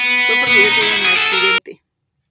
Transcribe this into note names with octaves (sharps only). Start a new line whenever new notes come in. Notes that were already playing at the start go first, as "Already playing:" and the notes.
Already playing: B3
B3
D#4
E4
F#4
G#4
A4
A#4